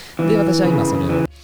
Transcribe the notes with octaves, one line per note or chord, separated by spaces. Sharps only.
E3
C#3
E3